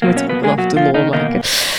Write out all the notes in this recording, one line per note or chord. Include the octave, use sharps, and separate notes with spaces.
B2 F#3 A#3
C#4 C#5
B3 B4
G#3 G#4
F#3 F#4
F3 F4
D#3 D#4
B2 D#3 A#3 D#4